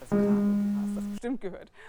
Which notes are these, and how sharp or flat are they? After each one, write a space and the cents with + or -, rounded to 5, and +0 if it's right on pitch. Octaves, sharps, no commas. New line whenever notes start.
G#3 -35